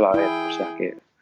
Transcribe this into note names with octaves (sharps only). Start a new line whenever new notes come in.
E4 G#4 G5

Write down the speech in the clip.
va a ver. O sea que